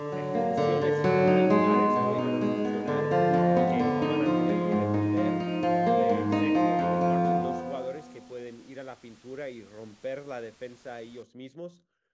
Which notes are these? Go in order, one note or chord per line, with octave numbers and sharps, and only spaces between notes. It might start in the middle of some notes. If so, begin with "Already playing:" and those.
Already playing: D3
F#3
A#3
D3
D3
F#3
D#4
G#3
B3
B2
D#4
G#3
B3
D3
F3
F2
B3
D3
D#4
F3
G#3
G#2
D#4
F3
D#4
F3
A#3
G#2
D#4
F3
F2
F3
B3